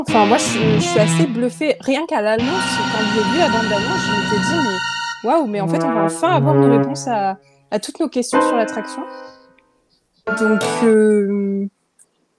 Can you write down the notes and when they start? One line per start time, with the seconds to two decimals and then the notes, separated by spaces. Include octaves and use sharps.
0.09 D#4 C5
0.46 A#2
0.62 C3 E3
0.81 F4
0.98 E3
2.39 B1 C3 A#5 F6 F#6
5.55 E3
6.26 C#3
8.33 C4 D#4 B4 C5 A5 C6
10.27 A3 D4 A4 F6
10.61 D3 E3 B3 D4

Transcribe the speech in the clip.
Enfin, moi, je, je suis assez bluffée. Rien qu'à l'annonce, quand j'ai vu la bande d'annonce, je m'étais dit, mais waouh, mais en fait, on va enfin avoir nos réponses à, à toutes nos questions sur l'attraction. Donc, euh...